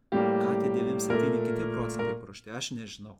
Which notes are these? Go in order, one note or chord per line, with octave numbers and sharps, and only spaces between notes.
A2 G3 A#3 G4
A#2 A3 A#4
A#4